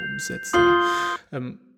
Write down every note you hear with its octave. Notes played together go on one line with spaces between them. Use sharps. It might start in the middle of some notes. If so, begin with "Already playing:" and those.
Already playing: G6 C7 F7
F4 C6 D#6 G6 C7 G7